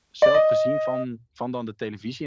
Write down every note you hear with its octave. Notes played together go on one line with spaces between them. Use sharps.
D5
D#5